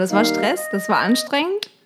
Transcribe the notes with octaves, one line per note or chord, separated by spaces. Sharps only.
D#3 G3 A#3 D#4 G4 F5
D#5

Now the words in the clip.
Das war Stress, das war anstrengend.